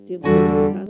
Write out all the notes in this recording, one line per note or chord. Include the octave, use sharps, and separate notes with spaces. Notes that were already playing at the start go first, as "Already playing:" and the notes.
E2 D3 G3 F#4 A4 G#5